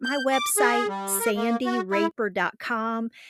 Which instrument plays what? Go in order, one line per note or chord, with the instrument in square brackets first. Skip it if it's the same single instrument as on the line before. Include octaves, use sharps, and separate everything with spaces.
[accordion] G6
D6
G#4
G3
A#4
A#3
F#4
E4